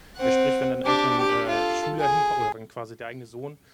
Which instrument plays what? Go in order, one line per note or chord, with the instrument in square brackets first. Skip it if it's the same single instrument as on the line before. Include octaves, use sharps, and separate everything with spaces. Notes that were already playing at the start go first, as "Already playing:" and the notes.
[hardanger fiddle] C4 F#5
D4 G4
G4
F4 A4
G#4